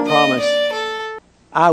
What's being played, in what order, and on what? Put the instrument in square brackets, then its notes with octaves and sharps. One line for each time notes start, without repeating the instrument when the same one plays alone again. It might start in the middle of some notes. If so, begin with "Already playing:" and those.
Already playing: [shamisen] A#3 D4
[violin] D#5
D5
A4